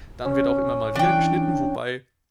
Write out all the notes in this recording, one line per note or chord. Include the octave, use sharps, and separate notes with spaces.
C#4
E3 D4 G5